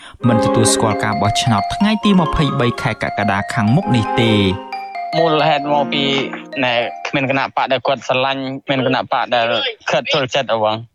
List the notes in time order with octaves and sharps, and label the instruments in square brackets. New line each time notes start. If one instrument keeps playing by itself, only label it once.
[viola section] G#3 C#4 G4 C5 [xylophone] D#6
[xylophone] C#6
D#5
F5
F5
F5
F5
G5
F5
A#5
[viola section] G3 C#4 F4 G#4 C#5 [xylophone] C6
[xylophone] A#5
C6
C#6
D#6
C#6
F6
F5
F5
D#5
F5
G5
[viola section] G#3 C4 G4 C5 [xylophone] G#5
[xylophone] G5
G#5
A#5
A#5
G5
F5
F5
D#5
F5
[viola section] F3 A#3 D#4
[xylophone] D#5
F5
G5